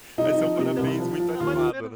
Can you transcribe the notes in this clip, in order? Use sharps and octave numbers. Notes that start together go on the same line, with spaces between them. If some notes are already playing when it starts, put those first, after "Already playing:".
C2 D#4
F3
C3
C2
F3
F3
D#2 F4